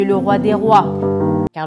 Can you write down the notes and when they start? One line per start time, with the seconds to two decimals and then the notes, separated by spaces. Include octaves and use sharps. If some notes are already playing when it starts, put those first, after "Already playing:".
Already playing: C4
0.11 G1
0.29 G1
0.47 G3
0.66 D3
0.84 G2
1.02 G2
1.20 D#3 A#3